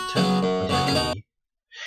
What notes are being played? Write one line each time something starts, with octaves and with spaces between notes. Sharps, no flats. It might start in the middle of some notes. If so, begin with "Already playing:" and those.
Already playing: F#4
C#3 F#3 B3
F#2
C#3 F#3 B3
C#4
B2 D#4